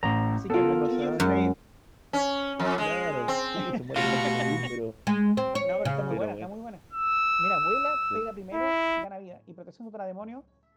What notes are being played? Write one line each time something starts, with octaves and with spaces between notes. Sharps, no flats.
A1 A2 A#5
B3 F4 A4 A#4
F#2 G#3
C#4
F2
G#3
C4
B2 A3 F4 G4 C#6 A#6
G#3
C4
C#5
C#3
E6
E4